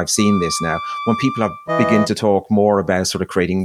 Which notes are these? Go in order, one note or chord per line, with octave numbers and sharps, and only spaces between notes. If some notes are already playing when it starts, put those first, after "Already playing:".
D6
E3 D#5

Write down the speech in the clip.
I've seen this now when people have begin to talk more about sort of creating